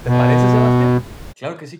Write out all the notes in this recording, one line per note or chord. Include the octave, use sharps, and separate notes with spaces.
B2